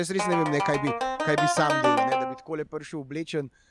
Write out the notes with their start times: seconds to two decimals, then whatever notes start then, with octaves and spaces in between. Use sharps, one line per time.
0.19 G#3
0.32 G3
0.46 F3
0.60 G3
0.74 G#3
0.87 A#3
1.01 C4
1.20 D#4
1.38 F4
1.57 D#4
1.70 D#4
1.84 D4
1.97 C4
2.12 C4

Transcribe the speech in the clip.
Jaz res ne vem, ne, kaj, bi, kaj bi sam delal. Ne, da bi tako lepo prišel oblečen